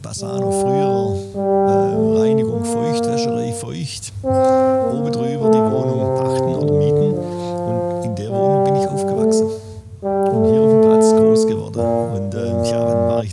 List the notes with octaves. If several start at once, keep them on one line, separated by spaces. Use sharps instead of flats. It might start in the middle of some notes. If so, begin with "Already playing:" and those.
G3
G3
A3
A#3
C4
A#3
A3
C3
C3
D3
F3
G3
G3
A3
G3
A3
A#2
A#2